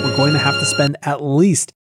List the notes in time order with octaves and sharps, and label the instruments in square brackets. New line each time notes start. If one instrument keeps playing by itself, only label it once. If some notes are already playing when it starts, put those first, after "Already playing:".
Already playing: [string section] G#2 F3 G#3 C#4 F6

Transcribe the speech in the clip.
we're going to have to spend at least